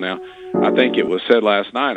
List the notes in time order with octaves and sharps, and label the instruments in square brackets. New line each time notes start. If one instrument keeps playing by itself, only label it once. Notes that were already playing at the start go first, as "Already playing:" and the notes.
Already playing: [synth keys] F#4
[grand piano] F#3 A#3 D4 F4 G#4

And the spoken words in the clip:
Now, I think it was said last night.